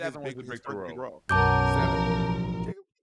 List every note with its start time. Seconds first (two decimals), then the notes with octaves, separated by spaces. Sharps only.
1.29 B1 F#2 A#4 A5 D6 G6
1.75 A1 F3